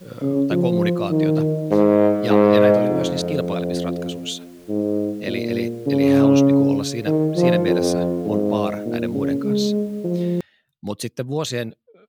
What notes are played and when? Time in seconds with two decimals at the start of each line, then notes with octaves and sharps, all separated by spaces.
0.22 C#3
0.51 F3
1.11 D#3
1.71 G#2
2.30 G#2
2.89 F2
4.69 G#2
5.28 A#2
5.87 C#3
7.07 D#3
7.36 F3
7.66 F2
8.26 G#2
8.85 A#2
9.14 C#3
9.44 G#3
10.04 F3